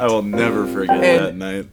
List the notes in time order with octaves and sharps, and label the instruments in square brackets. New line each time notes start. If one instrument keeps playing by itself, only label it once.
[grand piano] G3 C4 F4 A#4
[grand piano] G3 C4 F4 A#4 [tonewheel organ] G5